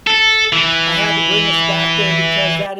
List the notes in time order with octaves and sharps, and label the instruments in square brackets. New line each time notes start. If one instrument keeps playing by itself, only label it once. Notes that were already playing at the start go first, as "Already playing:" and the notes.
[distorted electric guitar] A4
E3